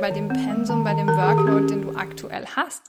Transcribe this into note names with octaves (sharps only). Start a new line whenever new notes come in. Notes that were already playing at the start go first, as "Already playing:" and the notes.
Already playing: C#5
D#3
C4
G#3
D#3
D#3
D#3 A#4
D#3 G#4
G4
C#4
G4